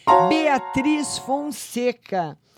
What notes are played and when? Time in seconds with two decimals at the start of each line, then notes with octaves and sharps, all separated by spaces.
0.07 F#4 C#5 F5 A5 A#5 C6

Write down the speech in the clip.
Beatriz Fonseca.